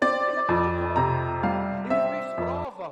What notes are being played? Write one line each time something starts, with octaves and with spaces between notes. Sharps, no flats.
C4 D5
F2
C3 A#5
G3 F5
C4 E5
F2